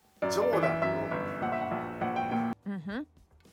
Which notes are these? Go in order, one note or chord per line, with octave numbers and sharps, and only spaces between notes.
F#2 D5
D5
E3
E5
F#2 E5
G1
A#1 F#5
E5
F#5
A#1
A#1 F#5
G5
A#2 G5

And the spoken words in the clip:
ジョーダンのうん。うん